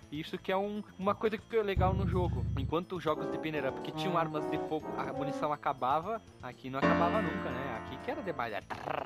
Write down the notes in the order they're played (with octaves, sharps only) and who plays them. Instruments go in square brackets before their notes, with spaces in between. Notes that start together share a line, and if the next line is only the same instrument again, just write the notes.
[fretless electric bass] D2 G#2 B2 F3
[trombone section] G#3 C4 C#4 E4 G4
C2 F2 E3 A#3 D4 F#4
D#3
E3 F#3 C#4 D#4 F#4
A#1 A2 F3 G#3 D#4 G4
C4 C#4
[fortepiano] F2 A3 D4 D5 C#6